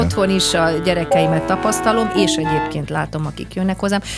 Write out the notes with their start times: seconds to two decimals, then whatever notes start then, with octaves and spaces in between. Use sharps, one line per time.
0.10 D3
0.49 B5
1.11 E2 E4 C#5 G5
1.55 F#4
2.16 D#4 F4 E5
2.44 D#3 A5